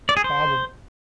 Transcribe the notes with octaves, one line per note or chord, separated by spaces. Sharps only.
D5
G#4
C5